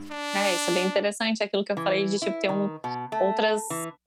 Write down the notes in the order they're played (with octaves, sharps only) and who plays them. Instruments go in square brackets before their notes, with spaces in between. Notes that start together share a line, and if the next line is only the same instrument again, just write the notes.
[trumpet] D4
[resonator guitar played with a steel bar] E3
E4
D#3
B2
A3
E3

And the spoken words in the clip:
É, isso é bem interessante, aquilo que eu falei de tipo ter um, outras,